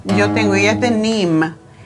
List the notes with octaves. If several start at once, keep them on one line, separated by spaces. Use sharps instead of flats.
G#2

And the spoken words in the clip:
Yo tengo y es de NIM.